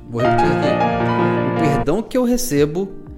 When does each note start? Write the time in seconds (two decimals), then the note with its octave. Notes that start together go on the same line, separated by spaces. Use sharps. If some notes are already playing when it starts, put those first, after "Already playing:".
0.20 D#5
0.24 A#2 F5
0.38 G#5
0.43 F3
0.62 D4 D#5
0.80 A#3 G#5
1.00 A#2
1.09 B5
1.19 F3
1.37 D4
1.56 A#3